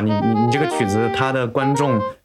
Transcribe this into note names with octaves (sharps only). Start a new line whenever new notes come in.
D#4
G4
G#4
G#4
G4
F4
A#3 D#4 G4
G#4
A#4
C5
C5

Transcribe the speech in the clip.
你你你这个曲子它的观众